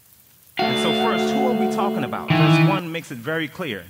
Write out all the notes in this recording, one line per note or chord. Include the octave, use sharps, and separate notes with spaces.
A3 F#4 F5
D#3 E3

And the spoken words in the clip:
And so, first, who are we talking about? Verse 1 makes it very clear.